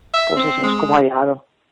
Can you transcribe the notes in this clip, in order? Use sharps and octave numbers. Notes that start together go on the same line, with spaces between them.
E5
C4
G#3